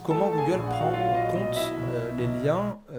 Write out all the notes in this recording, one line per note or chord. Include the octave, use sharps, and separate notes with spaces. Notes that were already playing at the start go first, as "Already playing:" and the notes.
Already playing: G#2 F3
A3 A4 A5
A5
G#4 G#5
A#1
F#5
F5
F#4 F#5
F#3 F4 F5
D#5
B2 D#5
E4 E5
B1
B1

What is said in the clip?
Comment Google prend en compte les liens